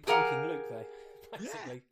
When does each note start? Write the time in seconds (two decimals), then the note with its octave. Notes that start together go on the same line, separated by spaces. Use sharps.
0.07 G4 G#4 A#4 F5 F#5